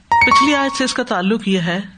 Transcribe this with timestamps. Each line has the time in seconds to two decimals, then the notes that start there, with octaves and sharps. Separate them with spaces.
0.12 A#5
0.21 C#7
0.31 C#6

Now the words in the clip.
پچھلی آیت سے اس کا تعلق یہ ہے